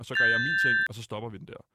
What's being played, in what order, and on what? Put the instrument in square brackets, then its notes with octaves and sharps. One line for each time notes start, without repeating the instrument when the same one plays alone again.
[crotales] G6 A6 F7